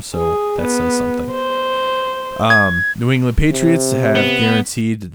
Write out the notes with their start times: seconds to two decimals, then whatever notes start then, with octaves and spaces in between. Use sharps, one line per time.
0.15 G#4
0.61 B3
1.31 C5
2.50 G#6
3.51 C3
4.15 B3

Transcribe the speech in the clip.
so that says something. Um, New England Patriots have guaranteed